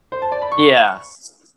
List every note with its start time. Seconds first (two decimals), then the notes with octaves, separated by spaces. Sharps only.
0.12 C5
0.22 A5
0.32 D5
0.42 B5
0.52 C#6